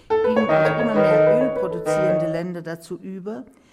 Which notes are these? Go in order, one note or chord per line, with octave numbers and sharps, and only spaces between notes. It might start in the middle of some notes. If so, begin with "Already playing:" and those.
A4
B4
C#5
D#3 D#5
C#5
C#5
D#3 B4
A4
B4
C#5
B4
A4
D#3 B4
C#5